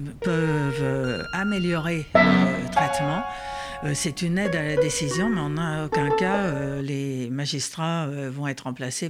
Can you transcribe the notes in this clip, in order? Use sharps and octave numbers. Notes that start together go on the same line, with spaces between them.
A#4
F6
F#2 B3 E5
C#5 F5 F#5 G#5
C#5
B4
F#4
A4
A4
D5